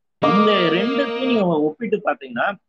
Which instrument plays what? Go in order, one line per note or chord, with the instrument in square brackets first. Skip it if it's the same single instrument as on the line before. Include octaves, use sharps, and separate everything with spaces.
[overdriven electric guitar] A#3 [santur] D#5 D6